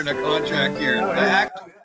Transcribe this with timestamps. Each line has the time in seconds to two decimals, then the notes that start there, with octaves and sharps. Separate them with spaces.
0.11 C4 E4 G4 B4
0.27 A4
0.43 D3 G3 D4
0.75 A3 D4 A4 C5
0.86 C5
0.97 E5
1.08 G3 C4 G4 E5
1.24 F#5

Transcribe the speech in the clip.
in a contract year. Oh, I yeah. act